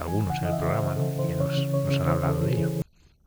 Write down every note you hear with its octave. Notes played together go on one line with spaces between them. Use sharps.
E3 G#5
C#3
F#5
E3 D#5
E5
C#3
C#3 C5
C#3 A4
C#3
E3 C5
C#3 C#5
C#3
C#3 C#5
C#3
E3 C5
C#3
A4
E3
E3 G#4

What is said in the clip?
algunos en el programa, ¿no? Y que nos, nos han hablado de ello.